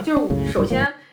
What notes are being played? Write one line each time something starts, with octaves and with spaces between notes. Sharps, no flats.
D4
C#2 F#2 A2 C#3
B1 G2 F#3 G3
G1 G#2 F3 A#3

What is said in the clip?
就是首先。